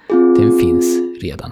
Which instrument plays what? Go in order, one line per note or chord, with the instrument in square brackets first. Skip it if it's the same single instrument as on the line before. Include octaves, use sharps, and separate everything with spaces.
[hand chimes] C4 F4 G#4